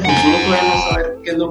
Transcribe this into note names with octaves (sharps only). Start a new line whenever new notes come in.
F#5 G#5